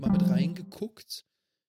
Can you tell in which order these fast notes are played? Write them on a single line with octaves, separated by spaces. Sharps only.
A3 G3 F3